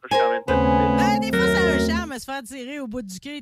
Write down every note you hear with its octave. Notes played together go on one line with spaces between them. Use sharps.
A#4 C5 G#5
D#2 C#3 A3 B3 C4 C5 G#5
F#2 F#3 A#4